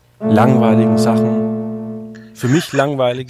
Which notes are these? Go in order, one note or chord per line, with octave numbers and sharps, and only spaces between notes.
A#2 A3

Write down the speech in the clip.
langweiligen Sachen. Für mich langweilig.